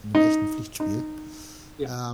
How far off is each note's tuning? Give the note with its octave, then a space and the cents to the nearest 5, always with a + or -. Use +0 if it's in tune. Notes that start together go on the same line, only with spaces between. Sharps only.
D#4 +5
D#4 -15